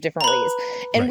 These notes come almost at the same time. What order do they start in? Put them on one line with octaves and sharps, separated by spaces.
A#5 B5 B4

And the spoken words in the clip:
different ways. And right.